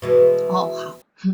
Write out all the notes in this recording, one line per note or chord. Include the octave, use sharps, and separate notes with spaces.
B2 E3 G#3